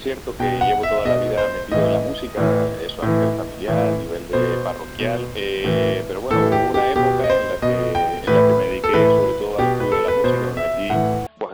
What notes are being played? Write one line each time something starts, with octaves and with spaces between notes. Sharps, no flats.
B2 G5
F#5
E5
E5
B2 D#5
C5
A2 E3 D#5
A2 E3
A2 E3
A2 E3
B2 C5
B2
A2 E3
A2 E3 A4
G4
G4
B2 G4
D#5
C5
B2 D#5
G5
A2 E3 B4
A4
A2 E3 B4
B2 G4
B4
A4
B4
B2 C5
E5
A2 E3 F#5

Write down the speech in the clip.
cierto que llevo toda la vida metido en la música, eso a nivel familiar, a nivel de parroquial, eh, pero bueno, hubo una época en la que en la que me dediqué sobre todo al estudio de la música, me metí pues